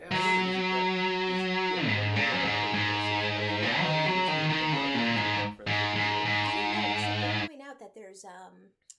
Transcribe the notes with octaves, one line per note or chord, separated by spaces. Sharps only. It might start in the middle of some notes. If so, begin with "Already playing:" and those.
F#3
G#2
A#2
F#2
G#2
G#2
A#2
F#3
D#3
F#3
D#3
D#3
C#3
A#2
G#2
G#2
G#2
G#2